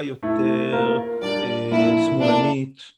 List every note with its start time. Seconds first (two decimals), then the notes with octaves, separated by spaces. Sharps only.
0.23 A3 E4 A4
0.73 A#3 F4 A#4
1.22 G3 D4 G4 D5
1.71 A#2 F3 A#3 D4 E4 A4
2.21 A#3 D4 E4 A4 D5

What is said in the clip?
יותר שמאלנית,